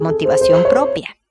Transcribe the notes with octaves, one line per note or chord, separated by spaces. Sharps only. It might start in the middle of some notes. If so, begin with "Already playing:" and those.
Already playing: G#4
A4
C5
C5
C#5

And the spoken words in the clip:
motivación propia.